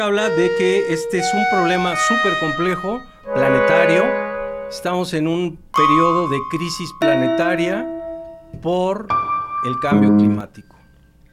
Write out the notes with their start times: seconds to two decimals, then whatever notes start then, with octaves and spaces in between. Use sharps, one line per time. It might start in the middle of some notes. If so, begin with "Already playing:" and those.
0.17 A#4
1.19 F#5
1.93 D#5
3.27 G#3 B4 C#5
5.74 C6 C#6 D#6
7.02 E4 E5
9.10 D6
9.91 G#2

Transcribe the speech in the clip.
habla de que este es un problema súper complejo, planetario. Estamos en un periodo de crisis planetaria por el cambio climático.